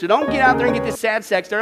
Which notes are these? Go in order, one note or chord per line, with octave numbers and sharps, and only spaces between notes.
C#5
D#2 D#5
C#3 G#4
A#4
B4
C#3 C#5